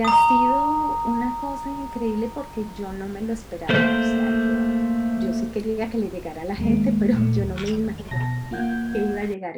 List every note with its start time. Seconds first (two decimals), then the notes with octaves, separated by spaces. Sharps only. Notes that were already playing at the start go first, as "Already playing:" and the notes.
0.05 A#5 D#6
3.69 A3 A#3 C5
6.58 D#2 G#3 A#3
7.13 A#2 A3
7.37 D#2
8.11 B2 A5 A#6
8.51 A#3 F4 F#5 G6 G#6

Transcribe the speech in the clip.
ha sido una cosa increíble porque yo no me lo esperaba. O sea, yo, yo sí quería que le llegara a la gente, pero yo no me imaginé que iba a llegar